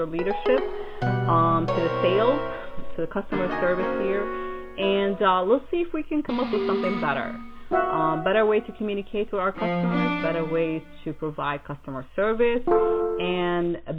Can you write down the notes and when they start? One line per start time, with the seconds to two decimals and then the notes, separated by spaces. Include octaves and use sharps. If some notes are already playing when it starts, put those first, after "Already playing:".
0.19 B4
0.30 G#5
0.46 G#4
0.58 F#4
1.02 B2 G3 F#5
1.68 C4 E4 A#4 C#5
3.32 D3 A#3 D4
3.49 D#4 F#4 D#5 G#5
3.79 A#3 C4 C#4
4.81 B3 E4
6.29 A#3 B3
6.53 G4
6.84 D#6 C#7
7.71 F4 F#4 E5 F#5
9.56 F3
9.91 D4
12.67 F4 A4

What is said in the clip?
the leadership, um, to the sales, to the customer service here, and uh, let's see if we can come up with something better. Um, better way to communicate to our customers, better way to provide customer service, and